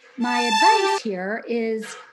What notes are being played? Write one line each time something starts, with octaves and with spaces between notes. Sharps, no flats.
A5
G4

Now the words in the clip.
My advice here is